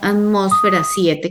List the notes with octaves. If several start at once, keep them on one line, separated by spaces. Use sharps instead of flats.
D#6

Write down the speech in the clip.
atmósfera 7